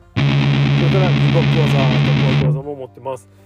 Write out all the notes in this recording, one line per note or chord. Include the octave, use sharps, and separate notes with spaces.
D2 C#3